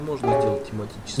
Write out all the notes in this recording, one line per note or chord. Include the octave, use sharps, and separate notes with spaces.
G4 G#4 C#5 G#5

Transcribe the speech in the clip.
можно сделать тематически.